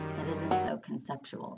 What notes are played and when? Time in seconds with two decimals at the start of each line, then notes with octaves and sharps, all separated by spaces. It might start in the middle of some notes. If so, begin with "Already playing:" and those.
Already playing: F#2 D#3 G3
0.51 F#3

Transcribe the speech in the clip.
that isn't so conceptual.